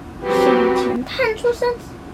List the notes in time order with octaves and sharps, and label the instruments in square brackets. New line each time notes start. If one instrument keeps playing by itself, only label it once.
[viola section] F#3 C4 [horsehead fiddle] F#4 B4 [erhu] G4